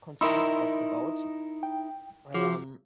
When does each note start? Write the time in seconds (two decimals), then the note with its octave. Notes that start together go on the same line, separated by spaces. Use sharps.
0.21 D#4 E4 A#4 B5 C6 E6
1.63 G5
2.34 F3 F#4 G#4 D6